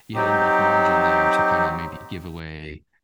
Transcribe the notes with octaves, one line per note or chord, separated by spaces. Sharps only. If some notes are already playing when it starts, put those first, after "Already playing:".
F#3 C4 D#4 G4